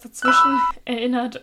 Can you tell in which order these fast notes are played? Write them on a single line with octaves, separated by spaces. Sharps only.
F#6 E6 B5